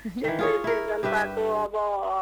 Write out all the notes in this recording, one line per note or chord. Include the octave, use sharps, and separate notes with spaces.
D#3 E3
F4 G#4 C#5
E4 A#4
G2 G4 B4 E5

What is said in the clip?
त्यसले चाहिँ जनताको अब